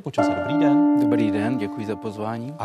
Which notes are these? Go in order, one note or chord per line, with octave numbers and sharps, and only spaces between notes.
D4 F5